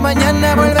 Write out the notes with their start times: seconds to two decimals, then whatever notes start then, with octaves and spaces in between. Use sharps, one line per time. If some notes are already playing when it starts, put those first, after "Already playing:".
Already playing: A#3
0.16 G2
0.55 A#3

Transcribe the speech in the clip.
mañana vuelve